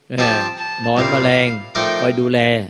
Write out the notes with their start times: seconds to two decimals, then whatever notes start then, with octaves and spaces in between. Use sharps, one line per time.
0.18 F3 C4 G4 A5
0.57 A5
0.97 C2 A#2 G3 F5
1.75 F3 A3 D#4 A#4 D5 G5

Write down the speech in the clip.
นอนแมลงคอยดูแล